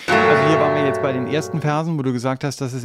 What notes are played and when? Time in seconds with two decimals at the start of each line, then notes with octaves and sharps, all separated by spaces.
0.08 G2 A#2 F#3 A3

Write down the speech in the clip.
Also hier waren wir jetzt bei den ersten Versen, wo du gesagt hast, das ist